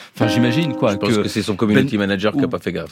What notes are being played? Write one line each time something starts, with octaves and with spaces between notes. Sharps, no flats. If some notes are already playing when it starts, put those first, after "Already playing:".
C4 D#4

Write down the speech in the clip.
Enfin, j'imagine quoi. Je pense que, c'est son community manager qui a ou- pas fait gaffe.